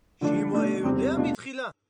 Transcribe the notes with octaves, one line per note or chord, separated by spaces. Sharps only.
D3 F3 A3 D4
B2 A3 D4
E2 C3 G3 C4
B2 A3 D4 F4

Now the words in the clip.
שאם הוא היה יודע מתחילה,